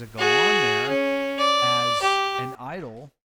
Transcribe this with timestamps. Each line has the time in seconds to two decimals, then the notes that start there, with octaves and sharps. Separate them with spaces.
0.18 F#4 G#4
0.88 C#4
1.38 D5
2.02 G4